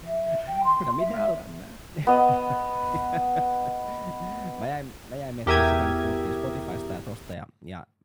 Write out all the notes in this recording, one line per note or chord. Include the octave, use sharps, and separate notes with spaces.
E5
G5
C6
E5
B3 D#5
E2 G4 A#4 E5 D#6 G#6